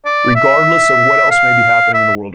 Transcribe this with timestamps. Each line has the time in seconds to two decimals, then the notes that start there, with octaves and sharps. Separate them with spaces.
0.05 D5
0.35 E5
1.30 F5
1.94 E5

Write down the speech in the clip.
Regardless of what else may be happening in the world